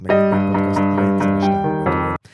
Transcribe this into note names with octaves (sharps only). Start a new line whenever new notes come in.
G3 D#5
G2
G2
G2
G2
G2
G3 G5
D#3
F2